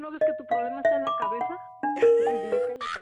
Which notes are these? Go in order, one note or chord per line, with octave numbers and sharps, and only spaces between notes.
D#5
F5
E5
D6
B5
F#5
D4
A#4
G5
B4